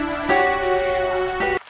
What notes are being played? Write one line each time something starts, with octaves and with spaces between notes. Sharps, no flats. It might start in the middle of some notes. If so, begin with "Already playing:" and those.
Already playing: D4 E4
F#4 G4 C#5 F#5
G4 B4